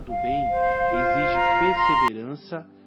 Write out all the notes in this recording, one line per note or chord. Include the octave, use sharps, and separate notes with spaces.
F5
C5
F4
A#5
C6